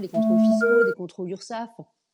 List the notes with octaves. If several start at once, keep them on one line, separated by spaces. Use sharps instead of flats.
A3
A#4